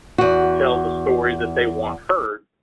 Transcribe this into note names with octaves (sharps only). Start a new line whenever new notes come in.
E2 F#4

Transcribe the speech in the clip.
to tell the story that they want heard.